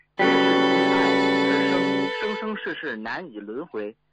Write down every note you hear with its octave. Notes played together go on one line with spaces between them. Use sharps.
C#3 F#3 G3 A4 B4